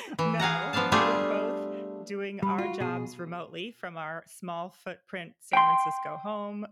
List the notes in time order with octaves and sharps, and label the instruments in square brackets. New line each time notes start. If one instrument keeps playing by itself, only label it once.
[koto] E3
G#4 F5 F#5 A#5
F3 B3 D4 F5 A5
G3 A3 D4 F4 G4 G#4
[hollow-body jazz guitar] G3 [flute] B5
[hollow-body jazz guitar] F4 [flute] F#4
[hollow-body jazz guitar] B2 G#4
G5 C6